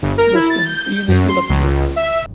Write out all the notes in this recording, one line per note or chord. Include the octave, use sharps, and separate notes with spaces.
G1
A#4
E4
A6
G6
F#2
C6
C#2
E5